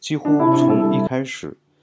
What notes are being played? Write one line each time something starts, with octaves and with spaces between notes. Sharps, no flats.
D4
C3 E4
C3
G3 A4
G3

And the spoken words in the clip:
几乎从一开始，